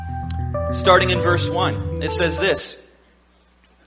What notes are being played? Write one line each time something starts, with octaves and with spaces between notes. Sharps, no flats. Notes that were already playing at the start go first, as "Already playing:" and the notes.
Already playing: E2 G5
B2
E2
B2
E2 D5
B2
E2 D5
B2
G2 B4
D3
G2
D3
E2
E3
E2 A4
E3
D5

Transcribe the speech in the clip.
starting in verse 1. It says this